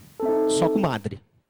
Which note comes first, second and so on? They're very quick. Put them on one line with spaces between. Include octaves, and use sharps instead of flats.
A4 C4 E5 D#4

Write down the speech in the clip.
só comadre.